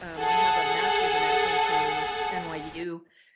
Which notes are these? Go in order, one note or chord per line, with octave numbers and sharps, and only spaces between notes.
G#4 A4 F#5